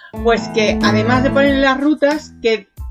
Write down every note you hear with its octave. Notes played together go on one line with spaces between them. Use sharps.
A3
E2
A3
A2 E4
E3
A3